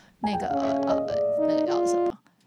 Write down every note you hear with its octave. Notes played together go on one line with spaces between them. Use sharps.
G#5
G5
F#5
C#4 F5
E5
F5
D#5
D5
D#4
F4